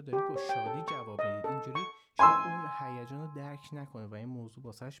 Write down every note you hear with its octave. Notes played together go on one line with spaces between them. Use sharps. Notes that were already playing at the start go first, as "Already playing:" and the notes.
G4
C#5
G5
A4
C#6
D#5
A4
C#6
G#5 C6 E6